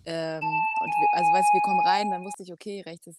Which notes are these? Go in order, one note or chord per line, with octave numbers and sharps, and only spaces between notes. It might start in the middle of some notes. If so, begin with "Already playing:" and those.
A5
G#5